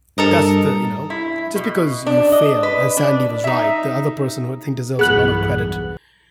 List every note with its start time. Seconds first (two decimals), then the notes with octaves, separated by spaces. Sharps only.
0.18 G2 A4 A#4 D#5
1.10 E4
1.56 B2
2.07 D4
2.32 D#5
2.63 B4
2.97 D4
3.44 D#4 E5
4.99 B1 E2 G2 B3 G#4 F#6 F#7